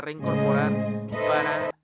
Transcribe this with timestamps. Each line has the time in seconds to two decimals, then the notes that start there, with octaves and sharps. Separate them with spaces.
0.19 A2 C#3 G#3 G#4 C5 D#5
1.13 D#4 A4 B4 C5 D#5 E5